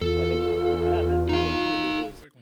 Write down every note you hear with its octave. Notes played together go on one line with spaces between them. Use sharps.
E2 F4 A4
D#4 F5